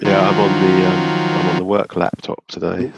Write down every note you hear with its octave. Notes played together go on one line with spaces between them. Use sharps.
D#3 F3 F#3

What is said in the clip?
Yeah, I'm on the um, I'm on the work laptop today.